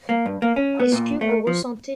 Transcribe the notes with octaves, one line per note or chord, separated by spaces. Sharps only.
A#3
G2
A#3
C#4
B3
A#2
A3
F3